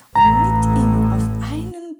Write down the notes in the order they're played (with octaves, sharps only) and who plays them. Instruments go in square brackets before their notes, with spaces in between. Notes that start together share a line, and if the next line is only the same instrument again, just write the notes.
[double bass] A1 A2 [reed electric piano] A#5